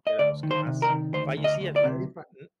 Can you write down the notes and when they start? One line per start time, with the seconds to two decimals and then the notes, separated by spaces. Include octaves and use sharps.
0.07 D#5
0.19 D2 D5
0.43 D#3
0.51 C5
0.67 C3
0.82 A#4
0.90 D#3
1.13 D2 C5
1.37 D2
1.44 D#5
1.60 D2
1.76 D5
1.84 C3